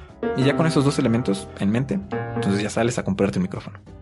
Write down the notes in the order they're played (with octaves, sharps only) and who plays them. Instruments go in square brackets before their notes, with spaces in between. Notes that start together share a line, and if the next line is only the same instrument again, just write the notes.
[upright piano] A#3
C3
A#2
A#2